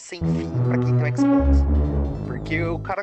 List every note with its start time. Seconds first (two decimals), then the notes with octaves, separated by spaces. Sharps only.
0.21 E2
0.54 B2
1.18 C#4
1.39 C#2
1.66 D2
1.89 C#2
2.11 G#1